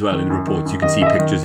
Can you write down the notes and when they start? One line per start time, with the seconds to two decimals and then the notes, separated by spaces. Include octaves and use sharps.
0.12 D#3
0.30 F#2
0.47 D#3
0.66 F#2
0.82 D#3 D#5
1.01 F#2 E5
1.06 D#5
1.19 D#3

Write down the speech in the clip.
well in the reports. You can see pictures